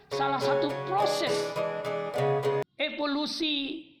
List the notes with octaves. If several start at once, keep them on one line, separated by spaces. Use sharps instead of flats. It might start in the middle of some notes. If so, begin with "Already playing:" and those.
C#3 F#3 C#4
C#3 F#3 C#4
C#3 F#3 C#4
E3 G#3 D4
E3 G#3 D4
E3 G#3 D4
E3 G#3 D4
C#3 G#3 B3
C#3 G#3 B3